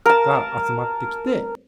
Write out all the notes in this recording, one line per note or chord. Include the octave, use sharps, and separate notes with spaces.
A#4 A5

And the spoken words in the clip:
が集まってきて